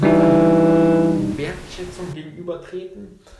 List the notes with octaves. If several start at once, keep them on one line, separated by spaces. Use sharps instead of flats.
E3 G3 D4 D#4